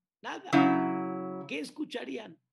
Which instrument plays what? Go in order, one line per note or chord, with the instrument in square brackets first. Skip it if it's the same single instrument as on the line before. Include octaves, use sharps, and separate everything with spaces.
[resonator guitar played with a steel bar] C#3 F#3 E4